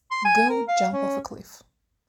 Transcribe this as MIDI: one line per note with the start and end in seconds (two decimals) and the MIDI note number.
0.11 0.22 84
0.25 0.46 80
0.49 0.62 70
0.68 0.87 77
0.92 1.18 61